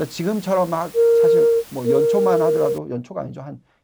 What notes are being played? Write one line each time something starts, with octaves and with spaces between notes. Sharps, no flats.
A#4
A#4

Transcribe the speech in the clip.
지금처럼 막 사실 뭐 연초만 하더라도 연초가 아니죠 한